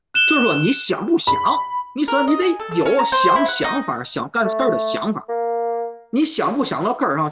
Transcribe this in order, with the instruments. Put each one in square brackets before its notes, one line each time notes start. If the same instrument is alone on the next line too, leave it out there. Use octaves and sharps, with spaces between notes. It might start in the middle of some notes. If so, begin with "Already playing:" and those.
[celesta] F#6 E7 G7
[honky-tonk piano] B5
[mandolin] A#4
D#5
G#5
A4
A4
C#4
A#5
C5
E4
F#5
D#4
[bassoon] A3
A#3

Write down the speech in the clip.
就是说，你想不想？你说你得有想想法、想干事儿的想法。你想不想到根儿上？